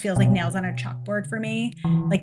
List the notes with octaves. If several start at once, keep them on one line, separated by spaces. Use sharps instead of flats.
B2
D3
C#3
D3
E3
E3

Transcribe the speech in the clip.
feels like nails on a chalkboard for me. Like